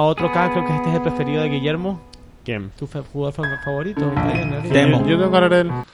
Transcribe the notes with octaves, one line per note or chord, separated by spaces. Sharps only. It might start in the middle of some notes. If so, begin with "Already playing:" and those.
B3 G#4
G#6
D3
A#1
D#7
C3
G#3
B2